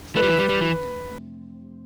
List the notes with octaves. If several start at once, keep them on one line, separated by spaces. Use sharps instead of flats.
A3 B4
G3
E3
G3
G3
E3